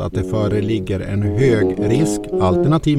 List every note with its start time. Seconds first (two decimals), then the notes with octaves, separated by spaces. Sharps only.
0.13 F#2
1.23 G#2
1.40 F2
1.59 F#2
1.78 G#2
2.32 F#3
2.50 F3